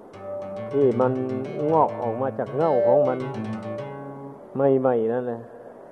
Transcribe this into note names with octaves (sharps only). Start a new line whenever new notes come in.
G2
G2
A2
C#3
B2
A2
B2
A2
A2
D3
C#3
G2
A2
A2
A2
C#3
G3
E3
C#3
A2
A2
G2
A2
C#3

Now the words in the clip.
ที่มันงอกออกมาจากเง่าของมันไม่ใหม่นั่นแหละ